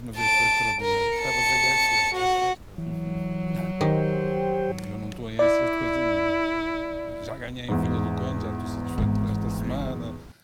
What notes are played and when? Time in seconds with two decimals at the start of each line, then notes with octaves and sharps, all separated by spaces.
0.17 A5 D7
0.81 A#4
1.18 A5 C#7
2.14 F#4 F#5
2.78 E3 F#3
3.81 D#3 G4 C5 G5
5.39 E4 D5
7.69 E2 G#2
8.98 G#1 B3